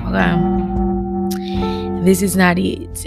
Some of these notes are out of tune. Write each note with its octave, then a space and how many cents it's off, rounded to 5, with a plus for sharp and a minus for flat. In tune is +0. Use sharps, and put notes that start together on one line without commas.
G3 -30 F4 +0 F#5 +45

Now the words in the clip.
Okay. This is not it.